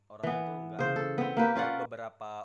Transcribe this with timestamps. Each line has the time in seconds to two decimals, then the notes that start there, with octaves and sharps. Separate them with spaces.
0.23 E3 B3
0.79 C#3 C5
0.96 A4
1.18 B3 C4
1.37 A#3 G4 B4
1.56 C#4 F4 D5 F#5